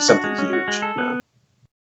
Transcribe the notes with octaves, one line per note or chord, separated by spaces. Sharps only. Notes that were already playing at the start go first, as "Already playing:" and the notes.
Already playing: D4
F#4
G#3
C#4
F#4
G#3
A4
B3